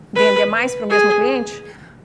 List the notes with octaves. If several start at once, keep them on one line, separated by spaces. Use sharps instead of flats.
B4
G#4